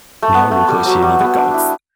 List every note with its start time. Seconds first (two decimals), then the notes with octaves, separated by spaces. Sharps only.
0.22 A3
0.34 B3
0.51 A3
0.69 G3
0.85 F#3
1.02 G3
1.20 B3
1.37 D4
1.54 E4